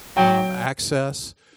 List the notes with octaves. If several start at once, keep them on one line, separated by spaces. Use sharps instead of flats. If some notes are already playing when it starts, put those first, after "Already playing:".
F#3 G5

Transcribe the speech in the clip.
um, access.